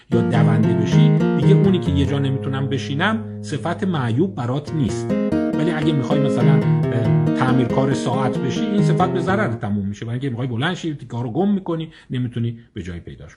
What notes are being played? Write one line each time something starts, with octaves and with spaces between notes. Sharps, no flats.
F3 A#3
D#3 G#3
C3 F3
D#3 G#3
F3 A#3
D#3 G#3
A#2
F2
G#2
A#2
A#2
G#3 C4
A#3 D#4
A#3 D#4
A#3 D#4
G#3 C4
D#3 G#3
A#2 D#3
C3
A#2 D#3
A#3 D#4
A#3 D#4
G#3 C4
A#3 D#4
G#3 C4
F3 A#3
A#3 D#4
D#3 G#3
C3 F3
A#2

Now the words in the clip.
یا دونده بشی دیگه اونی که یه جا نمی‌تونم بشینم صفت معیوب برات نیست. ولی اگه می‌خوای مثلا تعمیرکار ساعت بشی این صفت به ضرر تموم میشه. برای اینکه می‌خوای بلند شی کارو گم می‌کنی نمی‌تونی به جای پیداش